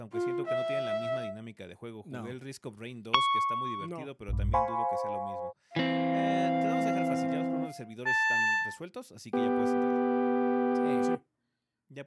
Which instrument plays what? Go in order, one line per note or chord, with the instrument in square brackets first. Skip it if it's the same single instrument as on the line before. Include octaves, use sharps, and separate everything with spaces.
[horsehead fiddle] F4
E5
[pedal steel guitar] C#6
[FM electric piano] A#1 G2
C5 F5 G#5 B5 C#6
[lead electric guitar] E3 C4 [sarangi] F5
[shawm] A5
[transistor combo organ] B3 G4